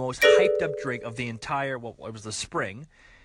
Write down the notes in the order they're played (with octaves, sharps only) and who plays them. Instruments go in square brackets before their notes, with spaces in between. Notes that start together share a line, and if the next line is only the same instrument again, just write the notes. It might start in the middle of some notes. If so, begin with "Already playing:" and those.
[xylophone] G#4 A4 B4 D5 A#6 D7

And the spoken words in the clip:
most hyped up drink of the entire, well, it was the spring.